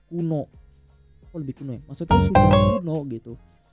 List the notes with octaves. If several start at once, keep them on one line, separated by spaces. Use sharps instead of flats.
C#2 F#2 A#4
A#1 G2 C5 G5
C5 C#5